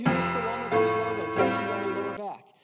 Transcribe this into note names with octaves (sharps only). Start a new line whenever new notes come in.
F1 F2 F3
A2 A3 F4
A2 G3 C4 F4